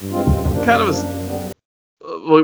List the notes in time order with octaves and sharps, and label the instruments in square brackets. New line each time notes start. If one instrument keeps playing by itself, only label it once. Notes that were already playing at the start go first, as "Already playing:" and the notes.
Already playing: [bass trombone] G2
[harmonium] E3 G#3 C4 F4
[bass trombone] F#2 [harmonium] C3
[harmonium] F3 A#3 D4
C3
F3 A#3 D4
D#2
D3 G3 B3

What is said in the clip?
kind of a Uh,